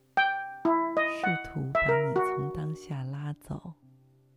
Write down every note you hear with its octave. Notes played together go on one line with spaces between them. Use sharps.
G5
E4
D#5
F#5
E5
A#4
F#4